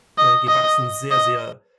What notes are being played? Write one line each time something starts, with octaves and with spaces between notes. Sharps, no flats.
D#5
D#5
D#5